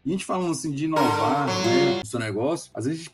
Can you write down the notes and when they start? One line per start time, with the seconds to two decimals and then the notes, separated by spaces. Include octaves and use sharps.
0.96 D3 A#4
1.47 F#3
1.64 G3 F4 F5